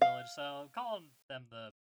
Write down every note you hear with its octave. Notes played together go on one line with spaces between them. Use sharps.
F5